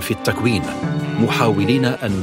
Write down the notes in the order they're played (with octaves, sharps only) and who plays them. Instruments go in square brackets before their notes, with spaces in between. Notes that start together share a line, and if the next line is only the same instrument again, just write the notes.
[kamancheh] C4 D4
[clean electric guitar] D3 E3
[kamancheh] G#4
C#4 A#4